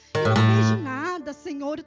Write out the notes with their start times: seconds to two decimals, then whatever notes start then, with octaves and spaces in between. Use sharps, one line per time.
0.15 D#3
0.25 A2
0.36 A2